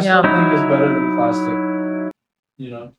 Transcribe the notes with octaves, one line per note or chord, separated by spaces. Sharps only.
F#3 D#4 E4